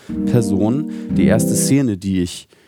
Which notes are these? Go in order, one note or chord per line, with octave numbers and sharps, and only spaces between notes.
G3 A#3 D#4
E3 G3 C4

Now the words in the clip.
Person die erste Szene, die ich